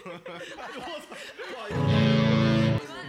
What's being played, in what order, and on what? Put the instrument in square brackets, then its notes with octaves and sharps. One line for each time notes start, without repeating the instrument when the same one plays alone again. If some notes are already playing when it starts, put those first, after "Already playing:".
[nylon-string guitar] E2 C#3
[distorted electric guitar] A2